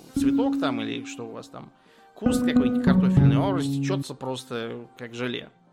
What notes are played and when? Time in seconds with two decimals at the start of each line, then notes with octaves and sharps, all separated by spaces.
0.16 C#4
2.26 B3
2.56 B3
2.87 F#3
3.16 C#3